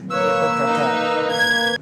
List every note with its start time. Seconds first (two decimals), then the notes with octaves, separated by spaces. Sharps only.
0.10 A#3 B4 C#5 E6
0.67 D#4
1.32 G#6